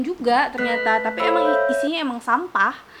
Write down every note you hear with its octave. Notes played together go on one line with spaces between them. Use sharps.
A3 B4 F#6 B6
A4 C5 C#5 F5 B5 E6
C#5 E5 G6